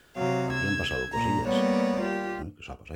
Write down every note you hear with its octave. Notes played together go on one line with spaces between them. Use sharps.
C3 F#3 F5
E6 G#6
A#2 A#5
G3 A#3 B3 C#5 D5
F4 G4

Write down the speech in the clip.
aquí han pasado cosillas. bueno, ¿qué os ha pasado?